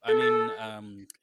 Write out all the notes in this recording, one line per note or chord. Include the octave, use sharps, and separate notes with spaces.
A4
A4